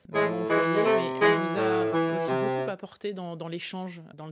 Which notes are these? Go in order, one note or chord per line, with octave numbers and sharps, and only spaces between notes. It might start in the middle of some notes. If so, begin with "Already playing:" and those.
A2 G#3
E3 G#3
G#3
C3 A3
E3 G#3
A2
E3
C3